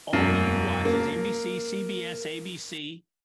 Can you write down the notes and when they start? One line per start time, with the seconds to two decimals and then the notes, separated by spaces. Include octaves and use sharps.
0.13 E1 F#2
0.85 A#3